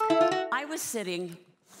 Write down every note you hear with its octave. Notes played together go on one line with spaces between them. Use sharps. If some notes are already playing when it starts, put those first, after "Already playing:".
Already playing: A4
E4
F4
F#4